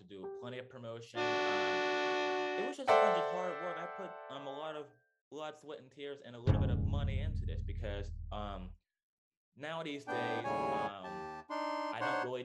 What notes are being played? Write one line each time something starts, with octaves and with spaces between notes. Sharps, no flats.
D4 F#4
A4 C5 D5 E5 F#5 G5
D#1 F2 G#2 C#3
A2 B3 D4 G5
D#2 A2 C#3 G3 C#5 G#5
D#2 G4 A5
D4 D#4 C6
D4 D#4 C5 C#5 F#5 C6